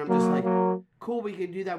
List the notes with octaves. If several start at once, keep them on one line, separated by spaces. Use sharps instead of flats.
F#3 A#3
F#3 A#3